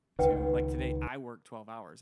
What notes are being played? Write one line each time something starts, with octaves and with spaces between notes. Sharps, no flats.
C#2 D#3 B4 F#5 G5